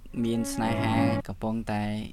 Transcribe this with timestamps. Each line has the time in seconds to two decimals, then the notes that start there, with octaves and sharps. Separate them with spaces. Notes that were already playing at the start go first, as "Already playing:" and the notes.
0.15 C#4
0.62 G#2 E3 G#3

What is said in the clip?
មានស្នេហាកំពុងតែ